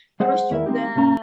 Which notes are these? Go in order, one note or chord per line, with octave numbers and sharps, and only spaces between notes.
G#3 G#4 C5 F#5
E2 D#3 E4 A#4 E5
G#3 C4 D#4 G4
B1 G2 A#3 C#4 A#5